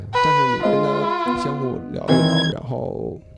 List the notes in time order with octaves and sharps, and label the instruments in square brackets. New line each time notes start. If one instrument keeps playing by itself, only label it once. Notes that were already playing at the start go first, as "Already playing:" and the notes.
[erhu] B4
[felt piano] G#3 C5 D#5 [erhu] F4
[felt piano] B3
[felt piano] D#3 E3 C4 [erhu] G#6